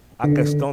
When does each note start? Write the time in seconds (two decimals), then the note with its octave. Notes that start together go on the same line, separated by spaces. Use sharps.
0.24 D3